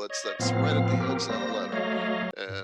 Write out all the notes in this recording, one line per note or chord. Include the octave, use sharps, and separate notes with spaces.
C#5 D#5
A2 F3 B3 C4 F5
C4 G4 A#4
G3 A#3 C5 A#6
F#3 A3 C#5 D#5 F5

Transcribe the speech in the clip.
that's that's right at the edge of that letter, mm-hmm.